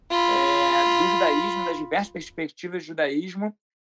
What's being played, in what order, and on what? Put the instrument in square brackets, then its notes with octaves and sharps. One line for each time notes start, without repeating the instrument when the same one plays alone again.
[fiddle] F4 B5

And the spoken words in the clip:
é, do judaísmo, das diversas perspectivas do judaísmo,